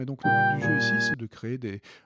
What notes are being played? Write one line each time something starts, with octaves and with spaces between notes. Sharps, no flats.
A#2 G3 A#3 G5
A#2 G3 A#3 G#5